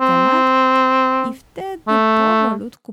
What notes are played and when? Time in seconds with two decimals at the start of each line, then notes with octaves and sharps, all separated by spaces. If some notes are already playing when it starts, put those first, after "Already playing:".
0.01 C4
1.88 A3